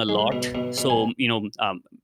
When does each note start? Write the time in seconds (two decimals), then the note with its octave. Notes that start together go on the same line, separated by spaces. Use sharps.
0.09 G#3
0.32 B2
0.55 B2
0.78 B2
0.90 G#5